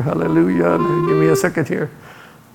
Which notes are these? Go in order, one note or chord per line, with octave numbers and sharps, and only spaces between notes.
E4
E4
E4
F4
F4
G4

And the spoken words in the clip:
Hallelujah. Give me a second here.